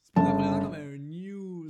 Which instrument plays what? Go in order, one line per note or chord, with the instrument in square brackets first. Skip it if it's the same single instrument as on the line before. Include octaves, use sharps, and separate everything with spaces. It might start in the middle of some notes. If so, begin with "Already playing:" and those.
[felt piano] G1 C#3 A5